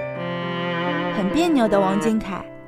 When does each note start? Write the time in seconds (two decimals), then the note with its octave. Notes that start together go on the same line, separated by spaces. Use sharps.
0.17 F3
1.62 D#3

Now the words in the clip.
很别扭的王俊凯，